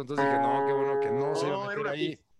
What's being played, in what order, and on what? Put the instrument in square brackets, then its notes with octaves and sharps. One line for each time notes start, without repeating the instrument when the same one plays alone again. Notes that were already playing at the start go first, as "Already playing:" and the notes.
[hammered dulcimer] C#3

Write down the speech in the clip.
Entonces dije, no, qué bueno que no se iba a no, era meter una ahí.